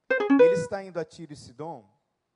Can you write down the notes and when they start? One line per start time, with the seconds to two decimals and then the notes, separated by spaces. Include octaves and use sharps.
0.10 C5
0.20 G#4
0.30 C#4
0.39 B4